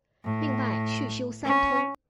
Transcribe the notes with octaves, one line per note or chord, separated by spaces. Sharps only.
A2
C#4